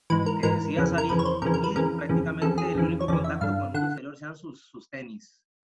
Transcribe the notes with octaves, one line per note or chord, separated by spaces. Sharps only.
G#2 E3 B4
A#4
G#2 E3 A#4
F2 C#3 E3
A#4
F2 C#3 E3 B4
C#5
C5
F2 C#3 E3 A#4
A#4
B4
F2 C#3 E3 A#4
F2 C#3 E3
F2 C#3 E3 A4
G#4
F2 C#3 E3
C#5
F2 C#3 E3 D5
E5
G2 D3 F5
D3 F#5